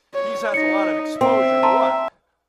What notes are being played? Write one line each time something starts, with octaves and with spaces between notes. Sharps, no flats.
C#5
D#4 A#6 C#7
C4 E5 C6
A5 A#5 C6